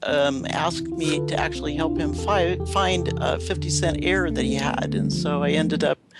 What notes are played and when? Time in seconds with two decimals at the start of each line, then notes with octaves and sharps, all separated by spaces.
0.08 F2 C4
0.39 C3 E3
0.71 D2 E4
0.92 F4
1.03 D3 B4
1.13 A4
1.34 C2 F4
1.55 C4
1.66 B2 D4
1.76 E4
1.87 F4
1.97 E2 G4
2.18 A4
2.28 C3 E3
2.60 E2 G4
2.75 A4
2.91 C3 E3 G4
3.07 A4
3.23 E2
3.54 D3
3.86 C2 D4
4.17 B2
4.31 A3
4.40 B3
4.48 D2 C4
4.64 B3
4.80 D3 A3
4.96 G3
5.11 F2 F3
5.27 G3
5.43 E3 A3
5.59 B3